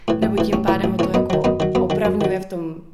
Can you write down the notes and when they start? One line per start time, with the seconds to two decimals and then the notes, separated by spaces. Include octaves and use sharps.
0.08 A2 E3
0.23 A1
0.38 A2 E3
0.53 A1 C#4
0.68 A2 E3
0.84 A1
0.99 A2 E3 C#4
1.14 F#2 B3 D#4
1.30 D#3 F#3
1.44 F#2 B3 D#4
1.60 D#3 F#3
1.75 F#2 B3
1.90 D#3 F#3
2.05 F#2
2.21 D#3 F#3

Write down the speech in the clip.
nebo tím pádem ho to jako opravňuje v tom,